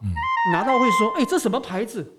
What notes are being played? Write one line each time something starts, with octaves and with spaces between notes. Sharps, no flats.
A#5
C6
A#5
A5
G5
C6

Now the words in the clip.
嗯。拿到会说，哎，这什么牌子？